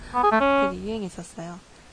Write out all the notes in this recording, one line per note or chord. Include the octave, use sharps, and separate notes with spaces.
B3
G#4
A3
C#4